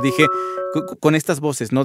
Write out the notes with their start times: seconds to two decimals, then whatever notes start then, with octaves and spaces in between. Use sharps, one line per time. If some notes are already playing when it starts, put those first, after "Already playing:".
Already playing: C#5 C#6
0.09 F#4
0.22 E6
0.34 F#4
0.57 C#5